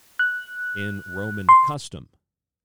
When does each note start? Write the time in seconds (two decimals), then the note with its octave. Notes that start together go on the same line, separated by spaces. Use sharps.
0.19 F#6
1.49 C6